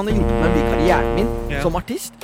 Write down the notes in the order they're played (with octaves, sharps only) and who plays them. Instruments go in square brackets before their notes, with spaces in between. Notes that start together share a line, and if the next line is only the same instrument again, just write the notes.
[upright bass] D1 C#2 [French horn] A#2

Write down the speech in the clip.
Han har hjulpet meg mye i karrieren min Ja. som artist.